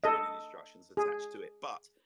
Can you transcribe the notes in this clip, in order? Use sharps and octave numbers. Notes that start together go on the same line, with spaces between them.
A4 D#5
G#4